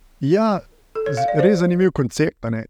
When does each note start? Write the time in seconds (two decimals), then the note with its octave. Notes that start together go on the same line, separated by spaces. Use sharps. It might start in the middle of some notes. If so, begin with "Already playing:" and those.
0.95 A4
1.06 C#5
1.17 F5
1.28 D5
1.39 C5